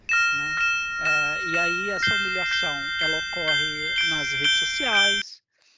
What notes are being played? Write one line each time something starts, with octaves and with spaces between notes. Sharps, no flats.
F6 A#6 E7
F6 A#6 E7
F6 A#6 E7
F6 A#6 E7
G6 C7 G7
G6 C7 G7
G6 C7 G7
G6 C7 G7
G6 D7 G7
G6 D7 G7
G6 D7 G7